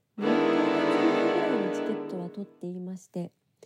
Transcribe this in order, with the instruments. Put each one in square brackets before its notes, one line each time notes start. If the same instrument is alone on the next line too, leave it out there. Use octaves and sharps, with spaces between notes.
[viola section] D3 D#3 G#3 B3 D4 E4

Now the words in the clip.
2ヶ月前ぐらいにチケットは取っていまして